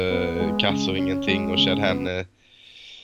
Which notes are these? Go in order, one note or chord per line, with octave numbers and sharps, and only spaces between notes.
B3
G#3
C#3
C#4
G#3
C#3
B3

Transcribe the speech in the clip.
uh, kass och ingenting och Chad Henne